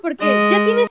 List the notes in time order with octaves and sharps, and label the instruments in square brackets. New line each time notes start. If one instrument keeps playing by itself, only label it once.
[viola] G#3 D#5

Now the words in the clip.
porque ya tienes